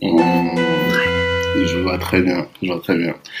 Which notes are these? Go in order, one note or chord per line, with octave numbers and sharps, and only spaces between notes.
F3 B3 F#5 A5
B4
F2 F6 C7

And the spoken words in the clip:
Hmm. Je vois très bien, je vois très bien.